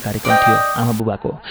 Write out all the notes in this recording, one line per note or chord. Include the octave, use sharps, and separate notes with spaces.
D5 D#5 G5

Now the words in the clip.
कार्यक्रम थियो आमा बुबाको।